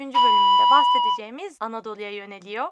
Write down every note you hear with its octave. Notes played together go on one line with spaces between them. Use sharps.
B5